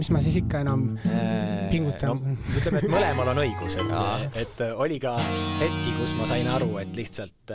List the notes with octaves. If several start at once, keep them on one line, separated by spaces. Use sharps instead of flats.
B1 F2 A2
A2
F3 F#3 A3
F#2 B3 G#4
D4 A#4
G#2 E4
F#2 D#3 A#3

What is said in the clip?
mis ma siis ikka enam äh, pingutan no,? ütleme, et mõlemal on õigus, et et oli ka hetki, kus ma sain aru, et lihtsalt